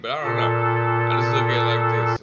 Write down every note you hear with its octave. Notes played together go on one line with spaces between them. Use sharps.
A#2 A4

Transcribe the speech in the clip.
But I don't know. I just look at it like this.